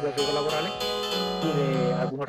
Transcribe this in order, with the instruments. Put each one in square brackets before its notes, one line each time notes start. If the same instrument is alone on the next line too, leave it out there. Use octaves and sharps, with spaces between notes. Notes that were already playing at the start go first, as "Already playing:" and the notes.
Already playing: [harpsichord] B2
G#3 D#5 F#5
B2 A4 C#5
G#3 G#4 B4
A4
F#2 G#4 B4
D#3
F#2